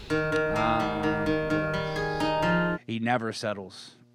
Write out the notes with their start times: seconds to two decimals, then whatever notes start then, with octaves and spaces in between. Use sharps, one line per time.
0.10 D#3
0.32 D#3
0.56 A#3
0.80 G3
1.03 D#3
1.26 D#3
1.50 D#3
1.74 G3
1.96 G#4
2.20 D#4
2.42 F3